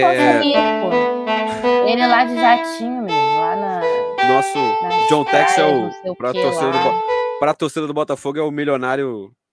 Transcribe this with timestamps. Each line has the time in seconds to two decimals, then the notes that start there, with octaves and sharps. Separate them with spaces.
0.18 D4
0.55 A3
0.92 B3
1.27 A3
1.64 B3
2.00 E4
2.36 E4
3.09 A4
3.82 B4
4.18 G4
4.55 A4
4.91 A4
5.27 G4
6.36 B4
6.72 A4
7.08 B4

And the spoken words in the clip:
bom ser rico. Ele lá de jatinho, menino, lá na. Nosso John Tex é o. Para a torcida, do, pra torcida do Botafogo é o milionário